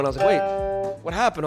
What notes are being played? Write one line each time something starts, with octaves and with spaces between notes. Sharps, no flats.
G3 G4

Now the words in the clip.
And I was like, wait, what happened?